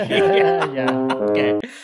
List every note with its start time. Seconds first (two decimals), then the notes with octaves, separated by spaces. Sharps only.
0.14 G4
0.76 C3
1.20 G#2